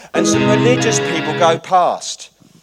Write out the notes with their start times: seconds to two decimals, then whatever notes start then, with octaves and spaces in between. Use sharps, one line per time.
0.14 E3 G#3 D#6
0.34 C3
0.77 G#4 F5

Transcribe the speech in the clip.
And some religious people go past.